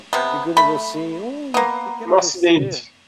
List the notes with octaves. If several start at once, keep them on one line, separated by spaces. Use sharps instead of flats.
C3 B3
A3 B5
A#3 B3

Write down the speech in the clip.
digamos assim, um pequeno um acidente.